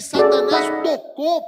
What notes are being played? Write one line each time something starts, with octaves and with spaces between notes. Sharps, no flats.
C#4 F#4 G#4 A4 D5
D#4 D#5 E5 F#5 B5